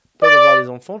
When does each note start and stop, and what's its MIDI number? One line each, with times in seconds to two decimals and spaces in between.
0.23 0.55 74